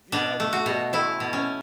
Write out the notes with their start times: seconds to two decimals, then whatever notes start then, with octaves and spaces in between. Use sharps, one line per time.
0.12 B2 D4
0.40 A3
0.53 F#4
0.66 B2
0.93 A3 E4
1.20 B2
1.33 C#4